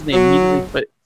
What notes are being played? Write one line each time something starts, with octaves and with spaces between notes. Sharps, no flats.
F#3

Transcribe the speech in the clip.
and they immediately put